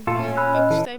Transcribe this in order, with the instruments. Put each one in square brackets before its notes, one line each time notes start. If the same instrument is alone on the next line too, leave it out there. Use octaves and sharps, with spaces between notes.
[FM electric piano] A#2 [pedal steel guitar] F4 A4
[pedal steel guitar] C#4
[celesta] B5 E6 F#6
D#5
[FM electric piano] E3 A4